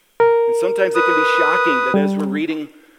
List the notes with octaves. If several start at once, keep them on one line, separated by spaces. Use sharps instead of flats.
A#4
B4 D#6
G3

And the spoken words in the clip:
And sometimes it can be shocking that as we're reading